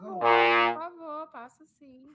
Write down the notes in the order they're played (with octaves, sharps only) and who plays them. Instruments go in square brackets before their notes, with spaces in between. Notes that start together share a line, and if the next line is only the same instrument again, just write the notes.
[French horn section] A#2